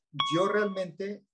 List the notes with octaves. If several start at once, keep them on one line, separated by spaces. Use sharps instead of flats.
C#6